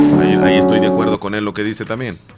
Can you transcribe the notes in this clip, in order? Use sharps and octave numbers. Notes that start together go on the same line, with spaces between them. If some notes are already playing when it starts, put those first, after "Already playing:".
Already playing: D3 F#3 A3 C#4 D4
F#3
C#4